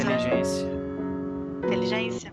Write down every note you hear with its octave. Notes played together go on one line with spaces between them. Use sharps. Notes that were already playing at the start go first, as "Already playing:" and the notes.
Already playing: A#2 F3
D#5
F#2 C#3 F#3 C#5
F#2 C#3 F#3
A#2 F#3 B4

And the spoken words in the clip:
Inteligência. Inteligência?